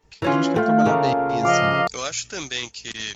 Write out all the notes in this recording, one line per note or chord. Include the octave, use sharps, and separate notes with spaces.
E3 C#4 F4
A3 F4 G5
C#3 A3 A#3
F3 D#5 F5 D6